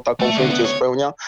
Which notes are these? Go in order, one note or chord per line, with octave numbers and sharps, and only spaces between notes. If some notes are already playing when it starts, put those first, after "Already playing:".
A3
D3
B3
C#5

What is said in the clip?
taką funkcję spełnia,